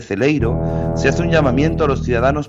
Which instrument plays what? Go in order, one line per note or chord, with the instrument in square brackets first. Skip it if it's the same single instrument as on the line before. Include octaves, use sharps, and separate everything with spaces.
[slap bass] D#1 A#2 [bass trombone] E2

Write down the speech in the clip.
Celeiro se hace un llamamiento a los ciudadanos